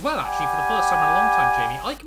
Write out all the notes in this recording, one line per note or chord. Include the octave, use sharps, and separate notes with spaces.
G3 G4 F#5 G#5